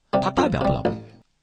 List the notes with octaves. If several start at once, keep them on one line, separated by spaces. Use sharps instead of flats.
C3 G3
F2
C3 G3
A1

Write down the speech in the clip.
它代表不了北约，